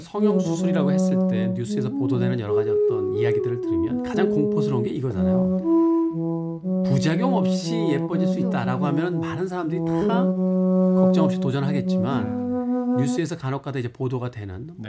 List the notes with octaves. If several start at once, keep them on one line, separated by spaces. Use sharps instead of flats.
G#3
F#3
E3
F#3
G#3
C#4
F#3
G#4
G#4
F#4
G#4
F#4
E4
B3
G#3
F#3
E4
E3
F#3
F#3
E3
F#3
F#3
F#3
F#3
E3
E3
E3
G#3
F#3
F#3
F#3
F#3
B3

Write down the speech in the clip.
성형 수술이라고 했을 때 뉴스에서 보도되는 여러 가지 어떤 이야기들을 들으면 가장 공포스러운 게 이거잖아요. 부작용 없이 예뻐질 수 그죠. 있다라고 하면 많은 사람들이 다 걱정 없이 도전하겠지만 음. 뉴스에서 간혹가다 이제 보도가 되는 네.